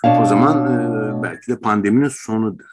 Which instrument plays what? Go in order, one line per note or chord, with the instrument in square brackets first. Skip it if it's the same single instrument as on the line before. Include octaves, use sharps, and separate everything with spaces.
[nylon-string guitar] B2 D4 C#5 F5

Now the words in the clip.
o zaman e, belki de pandeminin sonudur.